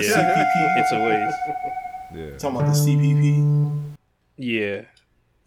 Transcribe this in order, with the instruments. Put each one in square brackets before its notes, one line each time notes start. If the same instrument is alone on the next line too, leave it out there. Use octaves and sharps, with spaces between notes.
[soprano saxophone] F5 [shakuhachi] F#5
[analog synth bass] D3